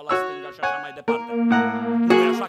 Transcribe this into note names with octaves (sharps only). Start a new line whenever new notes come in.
F#4 C#5 E6
C#5 F#5 G#5
A#3 A#4
A2 F#5 A#5
F#4 G#4